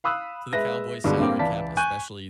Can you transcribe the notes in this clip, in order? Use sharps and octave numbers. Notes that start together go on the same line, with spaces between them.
F5 B5 D#6 E6 F#6
G#3 B4 E5 A#6
G2 B2 D3 G#3
G2 A#3 C4 D6
C#2 E3 D5 A5 B6
G#5 C#6 F#6 G6